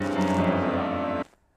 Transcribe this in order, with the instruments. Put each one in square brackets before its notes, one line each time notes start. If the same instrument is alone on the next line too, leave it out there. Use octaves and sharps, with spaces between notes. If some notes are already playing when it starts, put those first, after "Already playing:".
Already playing: [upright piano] G2 [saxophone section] C#3 E3 G3 C4
[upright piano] F#2
F2
[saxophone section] A3 D4 F4 A4 D5